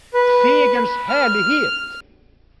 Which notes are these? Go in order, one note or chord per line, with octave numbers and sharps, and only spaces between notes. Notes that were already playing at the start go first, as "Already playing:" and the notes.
B4
F6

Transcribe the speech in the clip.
Segerns härlighet